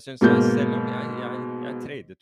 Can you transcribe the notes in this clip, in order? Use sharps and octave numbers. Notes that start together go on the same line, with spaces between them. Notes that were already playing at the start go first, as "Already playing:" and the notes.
G#2 B2 A#3 G6